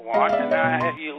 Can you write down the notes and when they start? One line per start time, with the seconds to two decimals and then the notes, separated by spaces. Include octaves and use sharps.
0.14 G#3 D#5 F5
0.29 F5
0.32 D5 E5
0.39 B3
0.51 C#5 D#5
0.63 B2
0.81 C6